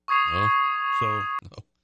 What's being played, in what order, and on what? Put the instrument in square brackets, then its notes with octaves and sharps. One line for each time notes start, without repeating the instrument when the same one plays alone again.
[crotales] C#6 D#6 G#6 C7 F7